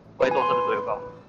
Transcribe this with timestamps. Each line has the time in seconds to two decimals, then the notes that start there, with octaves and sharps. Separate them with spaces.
0.21 B4
0.31 G#5
0.42 C6
0.53 B4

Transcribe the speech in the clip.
バイトをするというか、